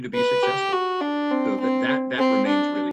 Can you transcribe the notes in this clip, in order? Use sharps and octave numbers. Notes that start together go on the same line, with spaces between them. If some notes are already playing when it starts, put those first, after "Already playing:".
B4
G4
F#4
D4
C4
C4
C4
D4